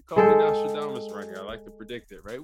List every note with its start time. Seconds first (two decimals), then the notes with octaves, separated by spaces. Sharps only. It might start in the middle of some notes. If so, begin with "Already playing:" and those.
0.16 G#3 A4 G5